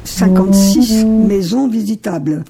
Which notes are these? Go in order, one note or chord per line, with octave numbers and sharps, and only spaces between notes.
F#3
G3
B3
A3